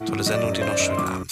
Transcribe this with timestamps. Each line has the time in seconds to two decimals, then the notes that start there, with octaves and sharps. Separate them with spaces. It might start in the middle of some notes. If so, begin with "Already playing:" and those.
Already playing: A2 F#5
0.08 F#3
0.26 F#3 D#5
0.34 D5
0.44 F#2
0.53 D5
0.61 D#3 C5
0.71 D5
0.80 F#2 D#5
0.90 C6
0.97 F#3 D6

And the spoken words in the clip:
Tolle Sendung und dir noch schönen Abend.